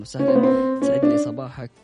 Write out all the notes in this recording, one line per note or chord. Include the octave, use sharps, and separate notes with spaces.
C#4
C4
B3
C4
C#4
D4